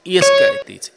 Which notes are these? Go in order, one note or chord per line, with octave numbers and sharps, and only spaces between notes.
C#5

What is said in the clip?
ieskaitīts,